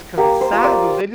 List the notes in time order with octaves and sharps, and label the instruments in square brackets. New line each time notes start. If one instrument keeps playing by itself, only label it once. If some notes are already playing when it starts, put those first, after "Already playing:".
[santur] A#3 G4
C5
F4
D5